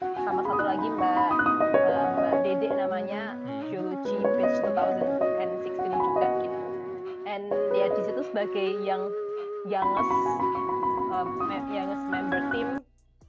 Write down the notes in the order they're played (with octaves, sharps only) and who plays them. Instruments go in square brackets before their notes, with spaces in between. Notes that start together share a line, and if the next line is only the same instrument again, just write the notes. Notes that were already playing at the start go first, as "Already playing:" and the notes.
[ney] F#4 [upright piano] F#5
[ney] F#4 [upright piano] G#5
[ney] F#4 [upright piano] G#5
[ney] G#4 [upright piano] B5
[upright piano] D#6
[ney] D#4 [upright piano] F#6
[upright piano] B5
C#6
B5
D#6
F#6
D#6
D#5
[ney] C#4 [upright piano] C#5
[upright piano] C#5
G#5
F#5
D#5
C#5
C#5
[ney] G#3
G#3
B3
C#4
D#4
D#4
C#4
[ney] G#3 [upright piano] B4
[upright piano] B4
C#5
[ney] B3
[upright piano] D#5
[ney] G#3 [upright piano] C#5
[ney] C#4 [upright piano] D#5 F#5
[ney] B3
[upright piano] C#5
[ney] C#4
[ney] F#4 [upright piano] D#5
[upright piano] F#5
G#5
B5
G#5
D#5
F#5
[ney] G#4 [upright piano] C#5
[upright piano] B4
D#5
[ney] F#4
F#4
G#4
G#4
[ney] F#4 [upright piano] B5
[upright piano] C#6
B5
G#5
[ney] F#4 [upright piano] B5
[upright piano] C#6
B5
B5
B5
C#6
C#6
D#6
[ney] C#4
[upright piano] F#6
G#6
F#6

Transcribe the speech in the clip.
sama satu lagi Mbak uh, Mbak Dede namanya hmm. Geology Batch 2016 juga gitu and ya di situ sebagai yang youngest uh, me youngest member team.